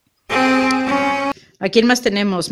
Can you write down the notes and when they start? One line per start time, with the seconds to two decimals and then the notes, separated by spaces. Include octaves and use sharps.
0.30 C4 G#4
0.86 C#4